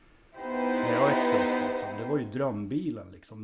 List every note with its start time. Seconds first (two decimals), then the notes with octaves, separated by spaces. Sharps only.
0.37 B3 D#4 E4 G4 C5